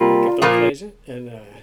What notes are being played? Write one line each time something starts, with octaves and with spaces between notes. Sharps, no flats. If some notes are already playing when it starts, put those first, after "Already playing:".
Already playing: C3 G3 A#3 F4
A#2 F3 A#3